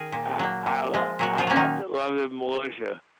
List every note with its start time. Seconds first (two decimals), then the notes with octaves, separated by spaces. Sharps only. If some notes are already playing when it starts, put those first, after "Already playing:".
Already playing: D#3 G#4 A#4
0.12 A#2
0.39 F#3 A#3
0.66 A#2
0.94 F3 G#3
1.19 A#2 F#3 F#4
1.38 F3 F4
1.47 F#3 A#3 C#4
1.56 D#3 D#4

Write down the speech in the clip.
I I, lo- I have to love the militia.